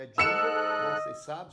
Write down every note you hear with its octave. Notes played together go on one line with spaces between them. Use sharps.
G#2 A4 D#5 E6 F#6 C#7 E7